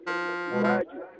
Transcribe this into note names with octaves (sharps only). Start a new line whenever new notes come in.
F3
B2 G#3
F3